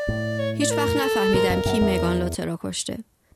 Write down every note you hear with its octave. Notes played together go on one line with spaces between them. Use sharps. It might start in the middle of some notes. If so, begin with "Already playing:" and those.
Already playing: D5
A2
C#5
D5
A#4
A4
G#2 A#4
F2 A#4
F#2
E2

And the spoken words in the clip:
هیچ وقت نفهمیدم کی مگان لاتر را کشته.